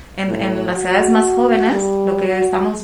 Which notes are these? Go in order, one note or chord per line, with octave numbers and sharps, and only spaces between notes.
A2
F#4
G3
F#4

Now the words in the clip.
en, las edades más jóvenes, lo que estamos